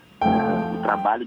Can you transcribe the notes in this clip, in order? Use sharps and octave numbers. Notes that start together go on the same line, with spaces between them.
F3 A3 G5